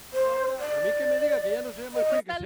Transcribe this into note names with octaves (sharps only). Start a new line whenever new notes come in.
C5
D5
D#5